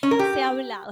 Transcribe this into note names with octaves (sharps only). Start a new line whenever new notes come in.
C#4
A#4
G4